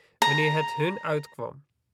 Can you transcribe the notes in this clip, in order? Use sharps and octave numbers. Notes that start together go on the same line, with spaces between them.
A#5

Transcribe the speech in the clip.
wanneer het hun uitkwam.